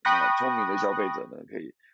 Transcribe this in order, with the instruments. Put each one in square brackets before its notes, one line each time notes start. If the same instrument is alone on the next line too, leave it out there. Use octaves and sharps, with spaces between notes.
[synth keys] G5 B5 C#6 D#6 F#6 A#6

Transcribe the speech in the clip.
那聪明的消费者呢，可以